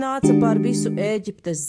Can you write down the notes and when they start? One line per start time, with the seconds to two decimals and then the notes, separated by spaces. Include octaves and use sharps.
0.23 D#3 G#3 D4 F#4 G4